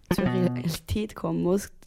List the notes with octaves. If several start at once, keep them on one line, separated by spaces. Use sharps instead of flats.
F3
G3
B2